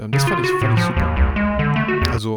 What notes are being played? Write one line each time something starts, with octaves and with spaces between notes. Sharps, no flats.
C#3
F4
F#4
A2
F3
D#2
C2
G#3
D3
A3
F#4
E2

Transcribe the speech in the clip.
ähm, das fand ich, fand ich super. Also,